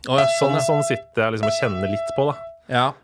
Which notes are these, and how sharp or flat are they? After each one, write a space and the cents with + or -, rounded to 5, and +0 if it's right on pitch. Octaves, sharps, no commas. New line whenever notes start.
E5 +20
E5 +10